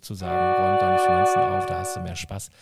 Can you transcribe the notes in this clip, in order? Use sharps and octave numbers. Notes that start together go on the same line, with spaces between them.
F#4 D5